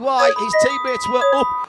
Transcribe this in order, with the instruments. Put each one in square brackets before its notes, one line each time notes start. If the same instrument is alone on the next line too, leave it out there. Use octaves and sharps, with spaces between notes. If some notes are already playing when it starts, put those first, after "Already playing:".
[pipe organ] C#5 [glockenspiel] D#6
[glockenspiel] B5
[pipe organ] D#5 [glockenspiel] B6
[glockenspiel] D#6
B6
B5
[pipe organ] C#5 [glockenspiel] D#6
[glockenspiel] B5